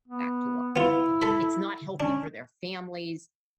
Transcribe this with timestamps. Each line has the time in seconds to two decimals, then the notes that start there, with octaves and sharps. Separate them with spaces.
0.08 B3
0.76 B3 E4 F4
1.22 A4 B5
2.00 C#4 D4